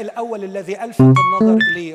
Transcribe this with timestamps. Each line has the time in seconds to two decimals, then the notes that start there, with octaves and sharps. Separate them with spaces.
1.00 C3
1.16 C#6
1.41 A3
1.61 A6